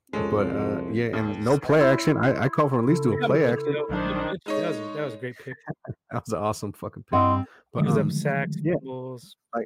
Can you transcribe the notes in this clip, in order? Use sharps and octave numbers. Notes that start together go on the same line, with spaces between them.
C2 F2 G#3 C#4 A4
D#2
E4 C6
C#3 A4
A#1 D#3 F3 F#3 D4 C5
G#3 D#4 C#5
G2 G3 C4 E4 D#5 F#5 C6
D3 D#3 F3 F#3 G#3 A3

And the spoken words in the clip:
but uh, yeah, and no play action. I, I call for at least do a play action. That was a, that was a great pick. That was an awesome fucking pick. But Gives um, up sacks, yeah. fumbles.